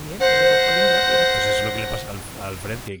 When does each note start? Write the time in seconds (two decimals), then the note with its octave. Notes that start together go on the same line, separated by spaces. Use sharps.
0.21 C5 F#5 A#6